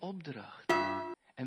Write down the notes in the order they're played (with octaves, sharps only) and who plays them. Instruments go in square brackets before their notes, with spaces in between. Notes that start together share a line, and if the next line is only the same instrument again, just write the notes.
[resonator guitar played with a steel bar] G2 E5 [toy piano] F4